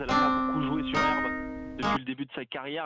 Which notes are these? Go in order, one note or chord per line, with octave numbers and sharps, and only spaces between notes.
C4 D4
D#4 A#4
G#3 A#3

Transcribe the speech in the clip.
Elle n'a pas beaucoup joué sur herbe depuis le début de sa carrière.